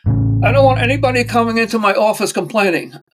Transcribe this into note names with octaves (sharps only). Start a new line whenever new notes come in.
A1 A2 C#3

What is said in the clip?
I don't want anybody coming into my office complaining.